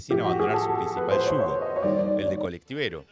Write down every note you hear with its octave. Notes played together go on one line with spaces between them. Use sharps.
A2 F3 G4
F#4
G#4
A4
B4
C5
C#5
C#5
D#5
C#5
D#2 D#3 G3 D5
C#5